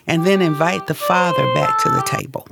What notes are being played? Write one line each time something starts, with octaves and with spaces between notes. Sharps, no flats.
G4
D5
C5
C5
A4
G4